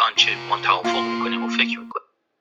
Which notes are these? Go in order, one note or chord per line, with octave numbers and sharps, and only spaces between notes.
F4 G#5
A#3 F4 C6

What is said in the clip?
آنچه ما توافق می‌کنیم و فکر می‌کنیم.